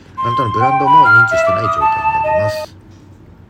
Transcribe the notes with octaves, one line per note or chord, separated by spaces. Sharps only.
C6
G5
B5
F6
E5
D6
D#6
A5
D#5